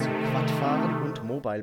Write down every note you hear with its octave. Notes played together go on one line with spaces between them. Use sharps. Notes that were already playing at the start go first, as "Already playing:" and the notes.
Already playing: C3 D#3 A3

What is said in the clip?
zum Quadfahren und Mobile